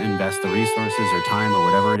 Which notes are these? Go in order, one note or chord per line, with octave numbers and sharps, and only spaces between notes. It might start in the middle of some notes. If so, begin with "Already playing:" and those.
Already playing: G4
A4
B4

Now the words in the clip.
invest the resources or time or whatever it